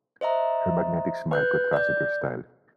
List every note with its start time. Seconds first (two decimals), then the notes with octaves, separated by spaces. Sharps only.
0.21 C5 D#5 E5 A#5
1.31 B4 F#6 G6
1.73 D5 G6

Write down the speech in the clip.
Her magnetic smile contrasted her style